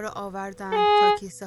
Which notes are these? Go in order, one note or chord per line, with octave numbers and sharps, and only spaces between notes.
A4
G#4